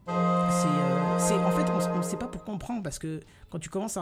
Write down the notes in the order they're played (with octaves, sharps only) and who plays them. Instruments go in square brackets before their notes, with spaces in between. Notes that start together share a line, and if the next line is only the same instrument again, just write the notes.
[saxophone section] F3 D#4 G#4 A#4 C5